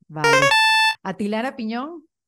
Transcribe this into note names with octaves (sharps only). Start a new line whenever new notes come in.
A#4
C5
C#5
A5